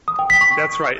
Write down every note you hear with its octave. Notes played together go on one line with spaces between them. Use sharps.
D#6
G5
B6
C#6